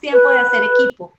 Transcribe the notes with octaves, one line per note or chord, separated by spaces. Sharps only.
B4